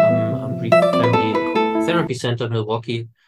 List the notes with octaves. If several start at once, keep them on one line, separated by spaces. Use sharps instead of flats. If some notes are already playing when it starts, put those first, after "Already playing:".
Already playing: E3 G3 E5
B3
C3
F3
F3 E5
D5
C4 D5
B4
B3 A4
E4 B4
A3 A4
E4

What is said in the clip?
am, am Brief Family Therapy Center Milwaukee